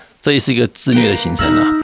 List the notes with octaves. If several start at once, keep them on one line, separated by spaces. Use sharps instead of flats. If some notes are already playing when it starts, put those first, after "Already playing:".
A#3 B4 G5
D#4 E5 B5 E6 F6 A#6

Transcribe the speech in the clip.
这也是一个自虐的行程呐、